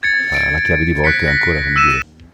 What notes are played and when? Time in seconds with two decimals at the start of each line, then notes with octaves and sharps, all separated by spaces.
0.03 G#6 A6 C#7
0.35 D7
1.04 F#6 A#6 B6 C#7
1.28 A#6
1.76 E6 A#6 D#7 E7